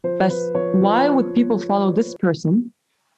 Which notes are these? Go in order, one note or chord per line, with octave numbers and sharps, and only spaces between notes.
F3 C5
F3 B4
F3 C#5
F3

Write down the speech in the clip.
But why would people follow this person